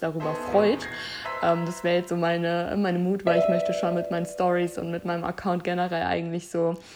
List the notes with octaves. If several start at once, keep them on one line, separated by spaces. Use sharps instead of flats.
B3 D#4 G#4 A4 C5 E5
E2 A2
G#6 A#6 C7
B4 C5 E5 A#5 E6 B6
B4 D5 E5 D#7